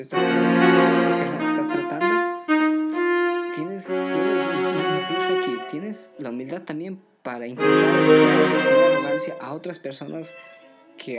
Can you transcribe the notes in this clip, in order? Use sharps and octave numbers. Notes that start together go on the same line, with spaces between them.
F3 A#3 C#4 F#4
F#4
F4
D#4
F4
F4
D#4
F4
F#3 C#4
F#4
D#3 F#3 C4 D#4 G#4
A#4
C5